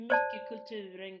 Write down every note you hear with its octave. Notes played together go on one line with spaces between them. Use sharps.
C5 D5 A5